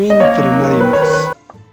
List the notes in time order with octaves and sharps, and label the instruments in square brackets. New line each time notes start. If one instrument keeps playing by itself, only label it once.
[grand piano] D#5
[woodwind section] A#3 [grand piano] C#5
[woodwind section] F#3
D#2
D#3
[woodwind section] D#3 [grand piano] B4
[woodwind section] D#3 [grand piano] C#5
[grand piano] B4
B4